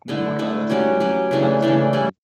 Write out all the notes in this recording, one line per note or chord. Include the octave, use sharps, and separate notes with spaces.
D3 A3 E4 B4
D3 A3 E4 B4
F#3 C#4 G4 B4
F#3 C#4 G4 B4
C#3 E3 A3 D4
C#3 E3 A3 D4
G3 C#4 E4 B4